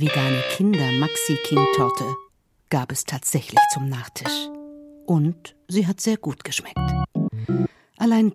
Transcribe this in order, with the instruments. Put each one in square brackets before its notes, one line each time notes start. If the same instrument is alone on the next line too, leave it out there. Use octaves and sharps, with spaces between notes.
[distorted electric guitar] C5 D5
A#4
[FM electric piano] G4 [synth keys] C#6
[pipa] G#5
D4
[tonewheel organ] D2 C#3 F3 F#5 C#6
D#3 E3 F#3 G#3 A#3 C#4
A2
C3 F#3 G3 E4 F4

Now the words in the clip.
vegane Kinder Maxi King Torte gab es tatsächlich zum Nachtisch. Und sie hat sehr gut geschmeckt. Allein